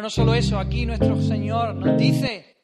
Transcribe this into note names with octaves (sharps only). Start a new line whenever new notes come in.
C2 C3 D#3 G3
G2 D3 A3 C4
C3 D#3 A3 C4 D#4